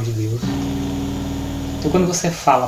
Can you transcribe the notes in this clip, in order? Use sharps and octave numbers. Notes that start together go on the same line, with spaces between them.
D#1 G#1 C#3 G3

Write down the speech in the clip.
de Deus. Então, quando você fala